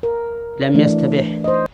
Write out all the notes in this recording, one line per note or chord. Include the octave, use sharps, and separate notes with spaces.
A#4
E3 A3 D4
C5 D#5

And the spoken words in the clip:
لم يستبح